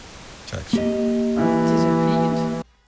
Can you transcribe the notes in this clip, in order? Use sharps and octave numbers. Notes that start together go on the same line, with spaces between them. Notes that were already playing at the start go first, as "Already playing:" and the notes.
A#3 G4 D#5
E3